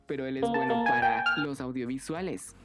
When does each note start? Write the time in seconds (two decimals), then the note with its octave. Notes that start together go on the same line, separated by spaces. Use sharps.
0.42 A#3
0.54 A5
0.70 A#3
0.86 G#5
1.02 G5
1.26 F6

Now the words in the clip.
pero él es bueno para los audiovisuales.